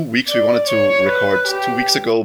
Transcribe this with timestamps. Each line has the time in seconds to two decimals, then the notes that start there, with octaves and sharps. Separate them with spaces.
0.28 D5
0.67 C#5
1.07 B4
1.47 G4